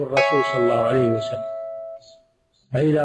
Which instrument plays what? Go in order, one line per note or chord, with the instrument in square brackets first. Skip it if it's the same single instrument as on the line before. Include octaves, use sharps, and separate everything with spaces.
[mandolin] C#5 E5 G#5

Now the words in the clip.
الرسول صلى الله عليه وسلم. فإذا